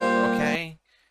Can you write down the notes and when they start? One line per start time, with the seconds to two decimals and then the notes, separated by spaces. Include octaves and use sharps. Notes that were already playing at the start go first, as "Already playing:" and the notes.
Already playing: A#2 G3 A#3 D4 C5